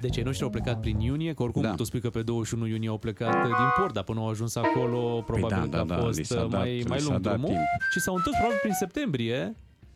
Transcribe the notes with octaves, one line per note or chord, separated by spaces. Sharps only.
G1
F#2
G#3
A1
A2
C2
D#2
D3 E3 G3 C4 C#4 F4
B4 F#5 C6 C#6 D#6
D#4 E4 A#4
F5
G6
E6
F5
C#5
F#5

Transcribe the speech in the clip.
Deci ei noștri au plecat prin iunie, că oricum Da. tu spui că pe 21 iunie au plecat uh, din port, dar până au ajuns acolo, probabil da, că da, a da, li fost s-a uh, dat- mai, li mai s-a lung dat drumul timp. și s-au întors probabil prin septembrie